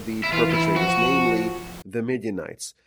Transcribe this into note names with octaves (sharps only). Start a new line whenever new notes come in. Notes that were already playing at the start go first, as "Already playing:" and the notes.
E4
E3 F4
F4
E4
F3 F#4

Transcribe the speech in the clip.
the perpetrators, namely the Midianites.